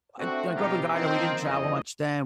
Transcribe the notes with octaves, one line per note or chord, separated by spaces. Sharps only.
A3 C4 D4 F#4
B2 C#4 D#4 F4 G4 A#4
D#3 F3 A#3 C4
F#1 F2 E3 C#5 D#5